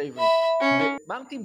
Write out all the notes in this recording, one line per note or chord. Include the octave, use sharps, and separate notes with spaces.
E5 B5
C#4